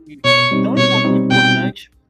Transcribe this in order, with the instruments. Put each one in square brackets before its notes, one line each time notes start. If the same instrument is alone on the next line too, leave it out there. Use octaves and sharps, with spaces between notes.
[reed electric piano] B2 [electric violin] C#5
[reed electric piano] G3 C4 D#4
[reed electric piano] B2 [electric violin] C#5
[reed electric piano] G3 C4 D#4
[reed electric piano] B2 [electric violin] G5